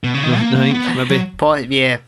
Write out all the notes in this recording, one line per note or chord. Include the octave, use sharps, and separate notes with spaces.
B2
C#3
D#3
A#3
A#3
B3
F#3